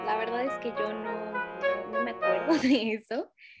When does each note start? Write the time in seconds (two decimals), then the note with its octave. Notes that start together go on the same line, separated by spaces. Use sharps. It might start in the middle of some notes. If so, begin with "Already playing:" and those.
Already playing: A#2 F#3
0.45 A#2 F3 G#3 D#5
0.75 C#5
1.04 F#2 F3 G#3 A#4
1.33 B4
1.63 A#2 F#3 C#5
1.92 C#5
2.21 A#2 F3 G#3 D#5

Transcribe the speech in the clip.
La verdad es que yo no, no, no me acuerdo de eso.